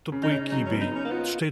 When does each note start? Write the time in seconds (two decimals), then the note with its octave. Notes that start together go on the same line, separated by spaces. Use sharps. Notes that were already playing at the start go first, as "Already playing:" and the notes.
0.12 C#3
0.23 D#4
0.32 C#3 C#4
0.52 F#3 D#4
0.66 C#4
0.71 B3
0.81 D#4
0.91 C#4 D#4
1.05 A#3
1.11 B3 F4